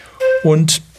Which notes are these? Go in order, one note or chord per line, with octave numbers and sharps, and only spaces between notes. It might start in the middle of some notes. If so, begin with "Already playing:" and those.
C5